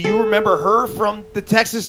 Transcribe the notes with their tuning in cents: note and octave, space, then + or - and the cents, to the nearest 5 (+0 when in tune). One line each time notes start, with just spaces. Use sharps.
A4 -15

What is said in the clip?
you remember her from the Texas